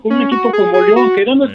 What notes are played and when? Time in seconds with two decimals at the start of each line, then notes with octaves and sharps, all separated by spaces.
0.10 C#4
0.32 F#4
0.53 G#4
0.74 G#4
0.96 F#4